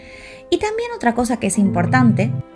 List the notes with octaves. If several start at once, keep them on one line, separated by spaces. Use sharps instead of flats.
A#3
A2
E3
C3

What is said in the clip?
Y también otra cosa que es importante